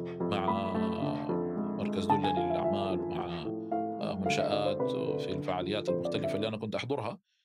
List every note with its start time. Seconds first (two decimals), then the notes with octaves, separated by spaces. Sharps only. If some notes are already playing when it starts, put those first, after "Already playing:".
Already playing: F2 C3
0.20 F2
0.48 A3 B5
0.75 A3
1.02 D3
1.29 F2
1.56 G#3
1.82 G#3
2.09 D3 A5
2.24 G#5
2.37 F3 F5
2.50 E5
2.64 F3 E5
2.91 F3
3.18 F3
3.45 A2
3.72 A2 F5
3.99 G#3
4.26 D2 F5
4.39 E5
4.52 D2 D5
4.66 C5
4.79 C3 B4
5.07 D2
5.33 D3
5.61 F3
5.88 F2 C5
6.05 D5
6.15 D3
6.24 E5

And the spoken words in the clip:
مع مركز دلني للأعمال ومع آه، منشآت في الفعاليات المختلفة اللي أنا كنت أحضرها.